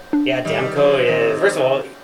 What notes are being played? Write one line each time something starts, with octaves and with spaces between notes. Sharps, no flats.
D4
D#3 G3
D3 F3
C3 D#3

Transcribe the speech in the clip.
yeah, Demko is first of all,